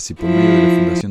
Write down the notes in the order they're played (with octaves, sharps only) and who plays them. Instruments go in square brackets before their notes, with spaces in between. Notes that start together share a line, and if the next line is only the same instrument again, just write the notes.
[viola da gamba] F3 E4